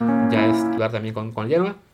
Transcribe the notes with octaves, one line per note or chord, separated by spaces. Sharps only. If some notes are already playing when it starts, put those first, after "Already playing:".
Already playing: A#2 A#3
C#4
E4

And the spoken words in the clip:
ya es titular también con, con Genoa.